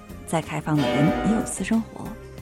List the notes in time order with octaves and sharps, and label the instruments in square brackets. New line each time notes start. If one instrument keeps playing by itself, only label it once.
[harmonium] D#2 B3 [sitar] A#2 G3 G#3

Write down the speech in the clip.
再开放的人也有私生活。